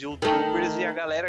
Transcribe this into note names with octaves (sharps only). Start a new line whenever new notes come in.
D#3 A3